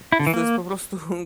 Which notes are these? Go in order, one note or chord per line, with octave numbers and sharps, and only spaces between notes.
E4
D3
E3
A#3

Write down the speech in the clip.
Więc to jest po prostu